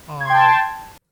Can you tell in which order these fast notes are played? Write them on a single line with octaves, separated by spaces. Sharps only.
G#6 C6 G5 A5